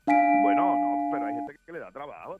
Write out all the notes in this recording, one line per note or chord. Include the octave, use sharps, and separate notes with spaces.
D4 F5 G#5 B6 D7